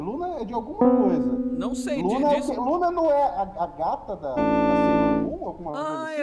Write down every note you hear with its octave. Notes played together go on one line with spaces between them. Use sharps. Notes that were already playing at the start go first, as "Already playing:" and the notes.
B3 C4
A1 D4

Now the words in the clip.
Luna é de alguma coisa. Não sei. Luna, é, Luna não é a, a, gata da, da Sailor Moon? Alguma ah, coisa assim?